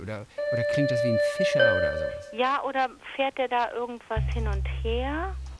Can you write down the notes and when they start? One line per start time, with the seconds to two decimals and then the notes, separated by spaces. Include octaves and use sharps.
0.38 D5
1.59 C#5
4.17 C2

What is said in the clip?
Oder, oder klingt das wie ein Fischer oder sowas? Ja, oder fährt der da irgendwas hin und her?